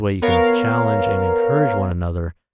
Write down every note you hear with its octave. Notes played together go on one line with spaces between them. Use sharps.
B3 A#4 C#5 F5